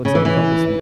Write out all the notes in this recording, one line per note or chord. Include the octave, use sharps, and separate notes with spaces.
C#3
E3
E3